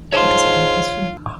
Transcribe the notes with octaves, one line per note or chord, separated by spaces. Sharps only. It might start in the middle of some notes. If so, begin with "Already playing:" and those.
G#2 F4 C#5 A5 C6